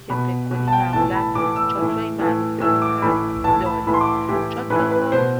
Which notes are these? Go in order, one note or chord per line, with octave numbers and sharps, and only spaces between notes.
B2 B5
B2
A5
G5
A2 E3 A5
B5
A2 E3 D6
E6
A2 E3
A2 E3
A2 E3 E6
D6
A2 E3 B5
A2 E3 A5
B5
A2 E3 B5
C6
D6
A2 E3 G4
A2 E3 B4
B4
B2 C5